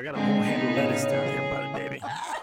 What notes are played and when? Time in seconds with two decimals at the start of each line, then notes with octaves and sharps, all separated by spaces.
0.13 D3 G#3 C4
0.44 C3 B3 D#4
0.76 A2 C#3
1.10 G#4